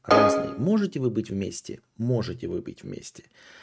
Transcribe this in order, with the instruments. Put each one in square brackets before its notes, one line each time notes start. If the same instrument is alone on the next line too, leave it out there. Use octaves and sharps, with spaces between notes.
[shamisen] C#4 G#4 D#5